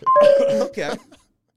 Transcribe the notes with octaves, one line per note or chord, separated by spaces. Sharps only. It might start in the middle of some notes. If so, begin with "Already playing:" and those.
C6
D5
C#5